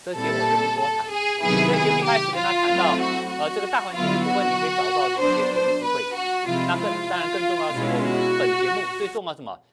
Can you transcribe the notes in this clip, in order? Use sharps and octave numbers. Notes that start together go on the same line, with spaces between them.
A#2 G3 C4 E4 A4
A4
G#4
C3 D#3 F#3 B3 E4 G#4
G#4
G4
F4
F#3 A3 C4 E4
F#4
F#4
D3 F#3 B3 E4 F4
F#4
F#3 B3 D4 C5
C5
B4
F#4
C3 F3 G#3 C4 E4 F4
F4
B2 G#3 C#4 E4
F#4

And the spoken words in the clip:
这个节目我就不多谈。所以节目一开始跟他谈到呃这个大环境的部分，你可以找到的一些投资机会。那更当然更重要的是，我们本节目最重要什么？